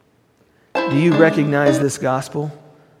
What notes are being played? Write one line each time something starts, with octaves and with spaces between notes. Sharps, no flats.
E4 C5 A5
G#3 D4
D#4 D5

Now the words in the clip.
Do you recognize this gospel